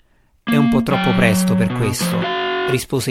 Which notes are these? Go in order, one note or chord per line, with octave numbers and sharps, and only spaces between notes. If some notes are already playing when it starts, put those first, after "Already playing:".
A#3
F#3 G5
B2
A2 F3
F#4 F5